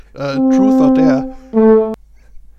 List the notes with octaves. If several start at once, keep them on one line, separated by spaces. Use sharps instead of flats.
C4
A3